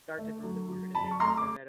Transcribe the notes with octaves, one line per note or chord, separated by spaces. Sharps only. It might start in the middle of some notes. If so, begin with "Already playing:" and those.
A3
F#3
F#3
F#3 A5 B5
C#6
A3 A#5 C6
D6